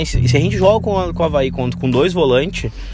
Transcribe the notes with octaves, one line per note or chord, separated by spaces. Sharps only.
F2 B2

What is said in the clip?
Em, se a gente joga com, a, com o Havaí com, com dois volantes